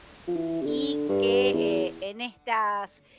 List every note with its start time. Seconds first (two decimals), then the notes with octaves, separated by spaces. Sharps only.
0.27 F3
0.36 E3
0.62 C3
0.65 D3
1.09 G2
1.53 E2